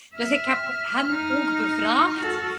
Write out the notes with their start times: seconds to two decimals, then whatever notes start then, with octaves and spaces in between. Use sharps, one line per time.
0.16 E5 F6
1.11 D#4
2.20 F#4 A4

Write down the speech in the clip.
Dus ik heb hen ook bevraagd.